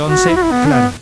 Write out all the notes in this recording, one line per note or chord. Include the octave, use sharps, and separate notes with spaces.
F#4
E4
F#4
E4
B3
D4
B3